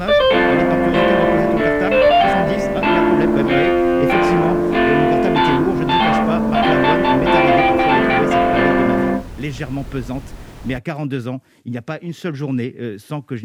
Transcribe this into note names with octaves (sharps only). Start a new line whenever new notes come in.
D5
C5
G2 F3 C4 F4 A4
A2 G3 F4 C5
D2 D3 A3
C5
D5
F5
D2 C3 G3 G5
A2 A3 D4 F4 A5
F2 F3 C4 F4
D2 D3 F3 F4 G5
C3 A3 F4
F2 C3 F3 C4 F4 A5
A5
D2 C3 A3 G5
F5
C3 G3 C4 F4 G5
A5
A5
A2 A3 C4 F4 A5
G5
F5
G5
G5
C2 C3 F3 A3 A5
G5
F5
G2 G3 C4 F4